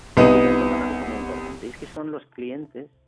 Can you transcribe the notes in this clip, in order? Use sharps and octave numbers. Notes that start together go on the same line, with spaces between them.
C2 B3 D#4